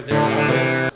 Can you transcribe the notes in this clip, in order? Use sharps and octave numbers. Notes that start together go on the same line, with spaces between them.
A2 D3
C3
D3
C3 E3